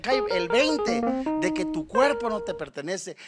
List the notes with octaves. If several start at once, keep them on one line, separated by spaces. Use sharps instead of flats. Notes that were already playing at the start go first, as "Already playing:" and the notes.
G#4
A#4
A#4
C5
A#4
G#4
A#3
A#3
C4
D#4
C5
A#4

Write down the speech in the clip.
cae el 20 de que tu cuerpo no te pertenece,